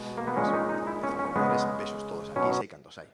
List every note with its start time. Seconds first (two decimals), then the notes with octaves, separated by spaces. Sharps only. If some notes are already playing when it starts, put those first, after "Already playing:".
Already playing: B2 G#3
0.17 A#3
0.27 B3
0.36 A#2 G#3 C#4
0.47 C#4
0.53 D#4
0.69 D#4
0.87 E4
1.03 C#4
1.19 C#4
1.36 C#3 G#3 B3
2.36 B2 F#3 C#4